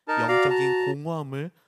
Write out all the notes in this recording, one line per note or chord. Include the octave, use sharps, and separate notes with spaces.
D#4 A#4 A5
F#4 D5 F5 A#5
A5 A#5